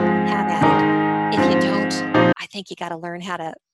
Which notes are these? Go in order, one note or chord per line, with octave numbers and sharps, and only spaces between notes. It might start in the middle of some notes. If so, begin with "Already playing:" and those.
Already playing: G#2 F3 G#3 C4
G#2 D#3 G#3 D#4 A#4
G#2 F3 C4
A#2 F3 C4 D#4 G4